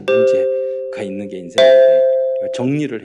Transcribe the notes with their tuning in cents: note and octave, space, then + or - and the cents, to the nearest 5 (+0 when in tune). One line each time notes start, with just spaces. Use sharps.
G4 +0 C5 +0
C5 +0 E5 +5